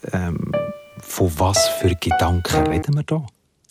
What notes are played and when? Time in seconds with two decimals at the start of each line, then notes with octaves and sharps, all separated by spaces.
0.53 D5
1.56 E5
2.11 F#5
2.53 D#3